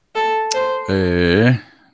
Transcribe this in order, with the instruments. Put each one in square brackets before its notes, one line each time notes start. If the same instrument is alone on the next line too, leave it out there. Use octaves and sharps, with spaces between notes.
[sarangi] A4
C5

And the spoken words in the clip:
eh,